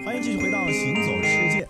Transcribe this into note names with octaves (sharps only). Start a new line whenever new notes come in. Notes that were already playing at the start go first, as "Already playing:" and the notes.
Already playing: C3 G3 G4 C7 D#7
D4
C4 C7 D#7
G#3 D7 F7
G#2 D7 F7
D#3 C7 D#7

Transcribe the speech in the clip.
欢迎继续回到行走世界。